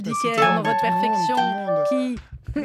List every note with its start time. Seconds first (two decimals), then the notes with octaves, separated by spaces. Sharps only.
0.12 D6
0.38 F3 A4 D5 G#5
0.65 C#5 A5
1.37 G5
1.67 D5